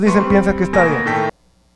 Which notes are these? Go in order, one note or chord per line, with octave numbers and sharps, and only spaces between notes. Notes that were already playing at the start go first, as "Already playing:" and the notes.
A3 B4 C6 C#6
G3 C4
D2 B2 A#3 G#5 A#6
A2 D#3 A3 A4 G5 B6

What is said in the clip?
dicen piensan que está bien.